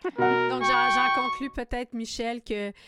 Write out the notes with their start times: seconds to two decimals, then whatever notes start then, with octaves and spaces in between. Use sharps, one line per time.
0.18 B2 A#4 F#5
0.62 G5 C#6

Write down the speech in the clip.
Donc, j'en conclus peut-être, Michel, que